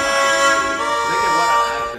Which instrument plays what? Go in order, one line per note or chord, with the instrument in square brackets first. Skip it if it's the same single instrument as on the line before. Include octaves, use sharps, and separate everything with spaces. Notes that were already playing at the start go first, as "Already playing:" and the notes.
Already playing: [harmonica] C#4 E4
A#4 D5